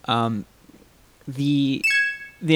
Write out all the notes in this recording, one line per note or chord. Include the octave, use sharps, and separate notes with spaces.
G#6 C#7 E7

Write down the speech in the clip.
Um, the the